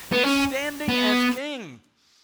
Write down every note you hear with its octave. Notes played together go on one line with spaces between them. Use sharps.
B3
C#4
B3